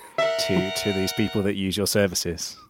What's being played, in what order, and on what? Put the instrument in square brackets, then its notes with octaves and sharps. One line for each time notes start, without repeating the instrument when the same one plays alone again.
[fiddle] A#4 F#5 [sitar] E5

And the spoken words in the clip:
to to these people that use your services?